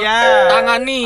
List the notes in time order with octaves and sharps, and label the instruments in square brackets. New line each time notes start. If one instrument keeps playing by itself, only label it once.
[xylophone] C5 D#5 F#5 G#6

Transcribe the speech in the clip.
Iya. tangani.